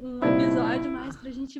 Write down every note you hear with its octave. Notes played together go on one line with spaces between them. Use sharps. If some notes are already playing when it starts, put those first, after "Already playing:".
C2 A#2 G3 C4 D#4 E4